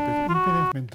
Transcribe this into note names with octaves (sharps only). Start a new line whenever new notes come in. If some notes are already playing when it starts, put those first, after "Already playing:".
Already playing: D4
F4
F#4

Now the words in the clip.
Oh Pedro, independentemente